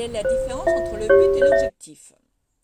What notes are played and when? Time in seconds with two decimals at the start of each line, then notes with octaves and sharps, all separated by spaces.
0.25 C5
0.67 F4 E5
1.09 G4 C#5
1.42 C#5
1.52 C#5 E5